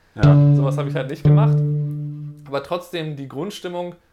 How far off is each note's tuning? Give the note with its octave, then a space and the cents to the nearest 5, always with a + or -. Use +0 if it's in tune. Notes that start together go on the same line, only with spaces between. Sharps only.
D3 -35
D3 +10